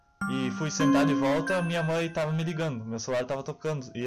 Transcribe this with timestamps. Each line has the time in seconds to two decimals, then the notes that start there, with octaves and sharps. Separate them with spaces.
0.21 G3 F6
0.80 C#4 C5 C6 G7
1.47 G6 E7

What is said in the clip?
e fui sentar de volta, minha mãe tava me ligando, meu celular tava tocando, e